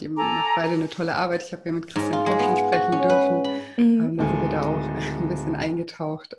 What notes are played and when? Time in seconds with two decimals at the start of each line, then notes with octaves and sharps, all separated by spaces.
0.16 A4 G#5 A#5 D6
1.96 G#2
2.13 F4
2.26 G#3
2.39 B3
2.72 F#4
2.92 C#4
3.09 B4
3.44 B5
4.19 D1 D#3 G#3 A4 G#5